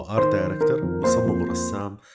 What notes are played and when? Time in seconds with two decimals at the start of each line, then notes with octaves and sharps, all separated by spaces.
0.18 D#3 C5
0.39 D#3
0.61 D#3 A#4
0.83 F2
1.04 A#3 C5
1.26 F2
1.47 A#3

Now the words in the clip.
art director مصمم ورسام